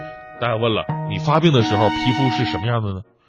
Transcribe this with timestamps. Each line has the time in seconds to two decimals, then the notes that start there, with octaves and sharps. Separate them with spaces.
0.89 D#3 A#5
1.59 A#3 D#4 F#5 A#5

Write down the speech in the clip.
大夫问了：“你发病的时候皮肤是什么样的呢？”